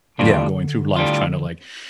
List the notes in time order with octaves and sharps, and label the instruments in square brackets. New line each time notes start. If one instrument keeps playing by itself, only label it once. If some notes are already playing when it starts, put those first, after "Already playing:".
[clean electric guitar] A2 G3 D4 F4 [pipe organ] D3
[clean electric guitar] A2 G3 D4 F4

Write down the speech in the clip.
You know, Yeah. going through life trying to like